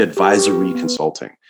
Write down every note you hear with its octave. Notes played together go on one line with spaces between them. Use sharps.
G4
B4
B4
B3
B3